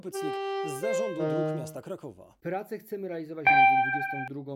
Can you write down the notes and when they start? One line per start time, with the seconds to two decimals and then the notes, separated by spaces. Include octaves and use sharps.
0.13 G4
0.82 C5
1.19 D#3
3.47 G5